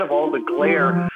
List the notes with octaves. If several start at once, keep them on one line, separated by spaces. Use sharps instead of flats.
F4
D#4
F4
G3
F3
F3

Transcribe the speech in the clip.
of all the glare